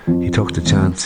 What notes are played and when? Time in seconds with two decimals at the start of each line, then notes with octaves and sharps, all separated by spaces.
0.07 F2
0.66 G#1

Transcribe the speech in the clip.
he took the chance.